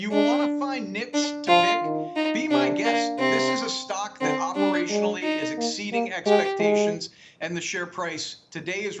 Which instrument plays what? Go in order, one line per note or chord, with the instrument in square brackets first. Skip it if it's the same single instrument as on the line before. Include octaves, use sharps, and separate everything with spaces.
[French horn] G#3 [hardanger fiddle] D4
[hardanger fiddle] D4
[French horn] F3 [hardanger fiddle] F4
[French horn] D#3
[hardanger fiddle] D#4
[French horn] C3 [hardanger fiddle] D4
[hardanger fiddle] A#3
[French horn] C3 [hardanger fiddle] C4
[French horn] D3 [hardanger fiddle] C4
[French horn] G3 [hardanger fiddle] D4
[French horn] G#3
[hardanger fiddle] D#4
[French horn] A#3
A#3
[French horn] G#3 [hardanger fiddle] G4
[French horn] G#3